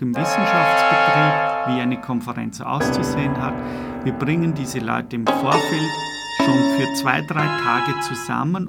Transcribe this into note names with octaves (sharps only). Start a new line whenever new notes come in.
C4 A4 C#5 D#5 F5 G#5
D#1 C2 F2 B3 D4 G#6
D#3 C4 C#4
D4 A4 A#5 A6
C#4 E4
F4 F5 G#5 B5 E6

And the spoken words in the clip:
im Wissenschaftsbetrieb, wie eine Konferenz auszusehen hat. Wir bringen diese Leute im Vorfeld schon für zwei, drei Tage zusammen